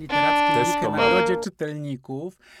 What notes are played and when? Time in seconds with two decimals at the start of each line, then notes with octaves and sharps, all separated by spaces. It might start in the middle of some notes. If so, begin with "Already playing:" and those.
0.10 D4
0.97 A#3